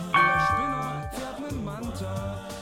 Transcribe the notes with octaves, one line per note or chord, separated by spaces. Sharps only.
D5 G5 C#6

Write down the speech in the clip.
jeder Spinner fährt nen Manta,